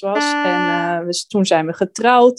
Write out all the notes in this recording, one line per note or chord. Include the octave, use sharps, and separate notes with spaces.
D4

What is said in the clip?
was. En uh, we, toen zijn we getrouwd.